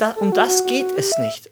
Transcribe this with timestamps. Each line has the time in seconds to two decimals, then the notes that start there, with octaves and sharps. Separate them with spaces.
0.16 A4
0.32 F#4
0.48 F#4
0.64 F#4
0.79 F#4
0.96 G4
1.12 E5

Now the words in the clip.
Da, um das geht es nicht.